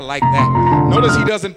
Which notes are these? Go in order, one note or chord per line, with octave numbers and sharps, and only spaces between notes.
F1 A#5
F1 C6
F2 A#5
A#5
D3 A5
F1
D#6
F6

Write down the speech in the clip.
like that. Notice He doesn't